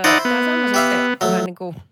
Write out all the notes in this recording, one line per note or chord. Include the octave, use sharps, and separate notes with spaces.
D#4 E4 C5 D5 F#5
B3
G4 E5 F5
F#3 A3